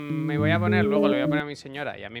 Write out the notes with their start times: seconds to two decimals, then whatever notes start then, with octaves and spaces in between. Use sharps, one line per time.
0.10 D#3
0.38 G#2
0.67 G#3
0.96 D4
1.25 D#3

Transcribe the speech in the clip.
me voy a poner, luego le voy a poner a mi señora y a mí